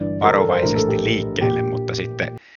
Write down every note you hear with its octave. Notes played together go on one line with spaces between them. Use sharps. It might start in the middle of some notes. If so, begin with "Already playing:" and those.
Already playing: G1 G2 E3 D5
A#4
A4
C5
A#1 A2 E3 A#4
A4
G4
A#2 G4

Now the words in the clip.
varovaisesti liikkeelle, mutta sitten